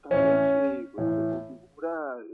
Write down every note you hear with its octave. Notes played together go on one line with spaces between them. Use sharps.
A2 E3 C#4
A2 E3